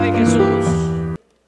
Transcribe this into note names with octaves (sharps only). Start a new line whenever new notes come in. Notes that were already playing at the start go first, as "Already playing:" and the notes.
Already playing: G2 F4
A#3
E3
G4
E2